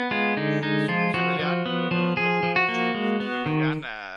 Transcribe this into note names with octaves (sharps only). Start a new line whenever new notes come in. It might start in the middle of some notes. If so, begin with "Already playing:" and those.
Already playing: B3
G#3 F4
D3 D#4
G#3 D#4
F3 F4
F3 F#4
F3
B3
F3
F3 G#4
F3
F#4
A#3
G#3
B3
D#3